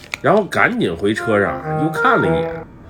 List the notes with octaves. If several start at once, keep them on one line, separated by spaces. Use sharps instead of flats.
F4
C4
D#3
A#4
E3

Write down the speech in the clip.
然后赶紧回车上又看了一眼。